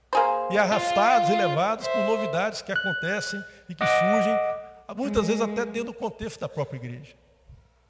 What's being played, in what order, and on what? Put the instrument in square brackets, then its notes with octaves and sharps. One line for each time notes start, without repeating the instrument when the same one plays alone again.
[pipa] A#3 G#4 C5
[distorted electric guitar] F4 F5
[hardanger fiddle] C5 E5
[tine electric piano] F#6
D#5 F#5 D6
[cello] G#3